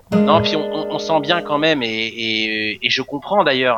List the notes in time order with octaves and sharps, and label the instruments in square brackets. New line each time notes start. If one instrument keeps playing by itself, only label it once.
[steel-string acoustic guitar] G#3 A#3 D4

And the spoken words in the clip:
Non, puis on, on, on sent bien quand même, et, et, et je comprends d'ailleurs